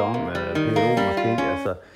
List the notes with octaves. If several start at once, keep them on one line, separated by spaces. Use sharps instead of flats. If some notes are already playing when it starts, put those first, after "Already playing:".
Already playing: A#3
C3
G3
D#3
A#3
G3
F4
C#4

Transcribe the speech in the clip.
om, øh, PLO måske, altså,